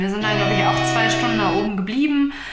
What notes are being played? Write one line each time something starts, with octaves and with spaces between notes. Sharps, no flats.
C3 E4 F#4 D#5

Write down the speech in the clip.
Wir sind dann, glaube ich, auch zwei Stunden da oben geblieben,